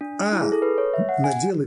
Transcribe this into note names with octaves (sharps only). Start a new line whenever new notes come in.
D4
E4
G#4
A4
B4
C#5
E5
F#5
G#5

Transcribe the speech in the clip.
А наделы